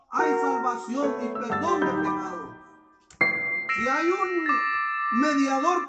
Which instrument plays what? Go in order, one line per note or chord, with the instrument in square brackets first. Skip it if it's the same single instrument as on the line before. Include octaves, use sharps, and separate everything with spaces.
[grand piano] F#4 [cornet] A#4
[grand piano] A3 B3 C#5
E6
G2 F#5 E6 A6
G4
D1 D#4 G4 B5 G6
B5 D6
[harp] C7
[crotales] E6 A#6 C7 D7 E7
D6 A6